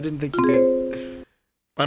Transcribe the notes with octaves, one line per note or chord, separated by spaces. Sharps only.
F4
C4
G#4
C#5
C5